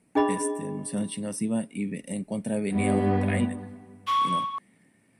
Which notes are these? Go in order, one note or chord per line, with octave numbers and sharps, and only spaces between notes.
D4 G#4 D#5 B5
G2 B3
C#6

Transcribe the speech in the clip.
este, no sé dónde chingados iba, y en contra venía un know.